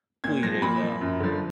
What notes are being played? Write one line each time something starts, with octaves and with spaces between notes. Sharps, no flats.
A#2 G#6
F3 A#6
A#2 B5
F3
F#2
D3 F3